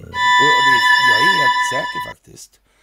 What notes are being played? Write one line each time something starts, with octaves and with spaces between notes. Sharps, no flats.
B5 A6